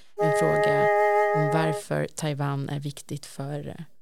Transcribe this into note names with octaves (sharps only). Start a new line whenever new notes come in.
G#4 D#5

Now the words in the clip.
min fråga om varför Taiwan är viktigt för